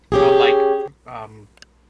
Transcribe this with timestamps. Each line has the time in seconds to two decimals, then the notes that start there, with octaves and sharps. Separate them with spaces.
0.12 C#4 G4 G#4